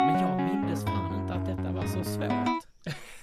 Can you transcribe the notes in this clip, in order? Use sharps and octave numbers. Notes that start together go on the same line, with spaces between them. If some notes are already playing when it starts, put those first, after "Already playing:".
Already playing: C#4 F#4
F#3
C#4
G#2
F#2 E4
F#2
F#2
F#2
G#2 D#4
G#2
B3 E4
E4